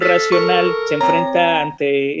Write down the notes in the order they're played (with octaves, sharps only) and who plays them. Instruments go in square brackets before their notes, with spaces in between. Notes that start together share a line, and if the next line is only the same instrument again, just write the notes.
[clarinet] A4 [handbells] F6 A6 B6
[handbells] A4 [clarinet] A#4 [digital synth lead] C#6
[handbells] C4 C#5 [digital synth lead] A#5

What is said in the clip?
racional se enfrenta ante